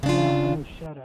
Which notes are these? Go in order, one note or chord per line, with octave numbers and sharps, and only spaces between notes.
C#3 D4 F4